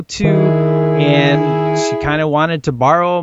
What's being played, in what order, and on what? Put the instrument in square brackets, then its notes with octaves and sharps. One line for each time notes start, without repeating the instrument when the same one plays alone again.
[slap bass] D#3 [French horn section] E4 G#4